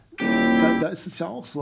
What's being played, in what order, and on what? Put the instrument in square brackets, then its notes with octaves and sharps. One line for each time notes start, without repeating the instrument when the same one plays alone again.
[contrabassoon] D#1 [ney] E4 [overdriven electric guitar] G4